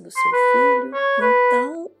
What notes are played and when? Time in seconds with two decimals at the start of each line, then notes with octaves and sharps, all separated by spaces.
0.16 C6
0.33 B4
0.94 C#5
1.21 B4